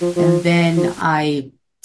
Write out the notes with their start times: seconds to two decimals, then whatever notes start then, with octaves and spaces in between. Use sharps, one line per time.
0.01 F3
0.16 F3
0.77 F3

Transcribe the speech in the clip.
and then I